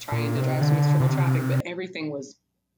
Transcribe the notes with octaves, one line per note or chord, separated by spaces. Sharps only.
A#2
C3
D3
C3